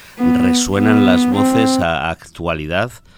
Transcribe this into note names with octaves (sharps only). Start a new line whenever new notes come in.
B3
B3
C4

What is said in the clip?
resuenan las voces a, actualidad